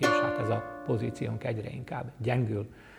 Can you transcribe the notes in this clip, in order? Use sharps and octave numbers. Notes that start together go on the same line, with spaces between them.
D4 F4 C#5